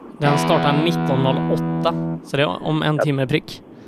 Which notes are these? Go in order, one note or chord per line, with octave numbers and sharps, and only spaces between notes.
E2 E4